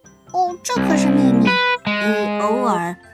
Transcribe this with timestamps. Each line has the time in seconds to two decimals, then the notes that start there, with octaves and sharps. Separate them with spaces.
0.76 C2
1.47 B4
1.87 G#3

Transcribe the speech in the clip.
哦，这可是秘密。呃，偶尔。